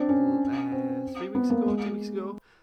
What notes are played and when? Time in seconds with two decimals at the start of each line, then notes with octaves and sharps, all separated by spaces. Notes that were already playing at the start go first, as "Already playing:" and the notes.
Already playing: C4 D4
0.09 C#4
0.72 C4
1.35 B3
1.50 A#3
1.66 G#3